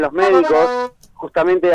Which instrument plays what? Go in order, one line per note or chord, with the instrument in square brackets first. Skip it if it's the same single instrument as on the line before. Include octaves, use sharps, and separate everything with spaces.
[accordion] F#4
C4
D#4
B3